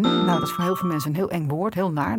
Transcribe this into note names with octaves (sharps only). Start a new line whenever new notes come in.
F3 A#3 D4 G4 E6
D6
C#6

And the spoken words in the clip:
Nou, dat is voor heel veel mensen een heel eng woord, heel naar.